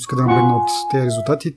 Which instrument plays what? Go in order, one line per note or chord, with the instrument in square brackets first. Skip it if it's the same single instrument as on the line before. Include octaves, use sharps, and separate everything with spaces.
[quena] C#6
[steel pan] F4 F#5 C#6 [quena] G#5
[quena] E5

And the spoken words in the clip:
иска да наблегна от тези резултати.